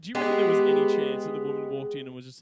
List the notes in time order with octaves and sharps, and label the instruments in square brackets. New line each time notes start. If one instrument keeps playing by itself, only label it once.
[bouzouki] G#3 B3 G4 G#4